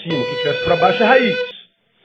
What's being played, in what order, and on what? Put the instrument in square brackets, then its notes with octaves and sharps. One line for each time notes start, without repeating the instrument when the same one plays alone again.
[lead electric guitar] B4